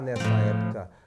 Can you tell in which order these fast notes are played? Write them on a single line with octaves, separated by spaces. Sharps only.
C4 F3 A2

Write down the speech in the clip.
nessa época,